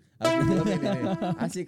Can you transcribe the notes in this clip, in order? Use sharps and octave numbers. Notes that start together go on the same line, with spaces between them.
E4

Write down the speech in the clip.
harus difilmin ini. Asik